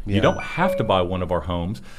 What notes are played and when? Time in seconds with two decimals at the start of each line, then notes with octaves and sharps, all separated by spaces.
0.23 F#6
0.40 D7
0.62 C#5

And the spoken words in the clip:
Yeah. You don't have to buy one of our homes,